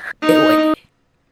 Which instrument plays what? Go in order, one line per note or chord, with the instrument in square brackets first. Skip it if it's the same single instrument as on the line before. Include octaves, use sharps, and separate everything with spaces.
[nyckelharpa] D#4